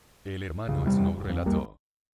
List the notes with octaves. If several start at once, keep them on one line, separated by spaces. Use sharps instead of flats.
C2 C#3
E2 C3 G3
E1
F2
C2 G3 A#3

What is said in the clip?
El hermano Snow relató.